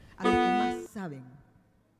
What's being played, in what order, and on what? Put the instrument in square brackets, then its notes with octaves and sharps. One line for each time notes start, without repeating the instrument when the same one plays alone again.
[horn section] B3 [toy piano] F4 A4